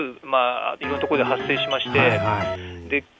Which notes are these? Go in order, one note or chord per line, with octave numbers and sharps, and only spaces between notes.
F2
C#5
B2
G4
C#2
E5
F#7
B2
E3
E5
A#5
E5